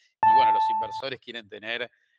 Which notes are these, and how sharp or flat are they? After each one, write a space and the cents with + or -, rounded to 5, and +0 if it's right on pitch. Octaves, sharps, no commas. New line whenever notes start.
A5 +0